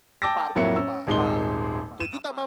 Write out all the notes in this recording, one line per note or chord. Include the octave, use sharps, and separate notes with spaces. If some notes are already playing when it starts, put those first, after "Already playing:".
G5 A5 D6 E6 A6 A#6
F2 A2 F#3 A#3 E5 C#7
C#4 E6
D#1 G#1 G#3 D#4 C6 G7
D#7 E7